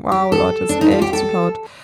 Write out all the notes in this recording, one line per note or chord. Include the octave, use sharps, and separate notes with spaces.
G4
A4
D4
D#4
F4
G4
A4